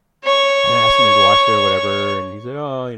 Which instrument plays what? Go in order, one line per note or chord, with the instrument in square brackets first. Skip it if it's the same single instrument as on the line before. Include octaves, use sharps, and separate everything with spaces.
[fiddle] C#5 C#6